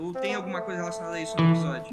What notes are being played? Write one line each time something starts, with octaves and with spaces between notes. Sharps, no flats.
C4
B3
C4
A3
E3